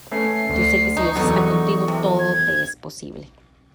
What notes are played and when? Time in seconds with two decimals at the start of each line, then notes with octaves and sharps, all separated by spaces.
0.12 A3 C#4 B4 C7
0.50 D2 C7
0.97 D#4 C#6
1.16 E2 D3 F#3 B3 D#4
1.88 C3
2.19 G#6